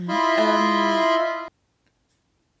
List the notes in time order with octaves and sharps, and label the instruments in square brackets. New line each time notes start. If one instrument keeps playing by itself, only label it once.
[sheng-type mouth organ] E4 F4 D#5 E5 B5 C6